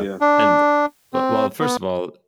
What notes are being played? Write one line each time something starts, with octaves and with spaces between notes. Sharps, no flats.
D4
C4
B3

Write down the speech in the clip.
yeah. And well, first of all,